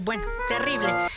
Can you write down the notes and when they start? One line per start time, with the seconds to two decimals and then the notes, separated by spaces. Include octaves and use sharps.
0.14 G#4
0.26 A#4
0.38 B4
0.51 A#2 C#5
0.72 F3
0.84 F5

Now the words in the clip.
Bueno terrible.